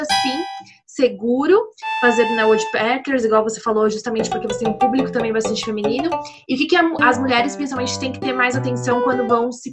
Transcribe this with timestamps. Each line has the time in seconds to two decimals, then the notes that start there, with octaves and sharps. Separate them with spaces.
0.10 G5 G#5 B5
1.84 A5
4.20 A#1
4.32 F#4
4.50 B4
4.65 D#3
4.81 G4
4.99 F2
5.20 D#2
5.45 G2
5.63 C#6
5.84 C#3
5.99 F4
6.12 D4
6.99 D4
7.13 G2
7.38 G3
7.76 G2
8.22 G4
8.53 B2
8.91 B4
9.12 G4
9.29 F5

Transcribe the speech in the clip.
assim seguro fazer na Woodpeckers, igual você falou, justamente porque você tem um público também bastante feminino. E o que, que as mulheres, principalmente, têm que ter mais atenção quando vão se